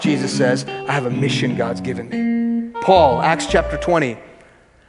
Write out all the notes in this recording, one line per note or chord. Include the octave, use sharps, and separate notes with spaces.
G3 C4 D4 F#4 A4
C#3 G#3
G4
C#2 B2 D3
F#2
A#3
A#4
E2
E3
D4
A#1 D5